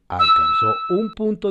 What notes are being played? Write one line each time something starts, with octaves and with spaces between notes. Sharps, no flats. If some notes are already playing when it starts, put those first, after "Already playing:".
E6